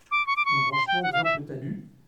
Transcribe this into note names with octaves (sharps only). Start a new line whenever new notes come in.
D6
C#6
D6
C#6
C6
G5
F#5
F5
E5